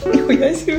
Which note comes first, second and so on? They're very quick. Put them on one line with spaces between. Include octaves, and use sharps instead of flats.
C#5 F#4 A4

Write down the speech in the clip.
Нихуя себе.